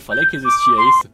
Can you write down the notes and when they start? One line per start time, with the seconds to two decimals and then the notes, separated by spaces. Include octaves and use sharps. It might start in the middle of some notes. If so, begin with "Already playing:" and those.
0.11 G6
0.45 D6
0.78 C6